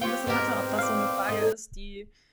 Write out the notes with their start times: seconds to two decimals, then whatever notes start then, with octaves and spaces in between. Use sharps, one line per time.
0.01 C4 F4 G4 C#5 G5
0.27 G#2 B2 G4 A#4
0.79 D5 F5
1.29 G#2 A3 D#5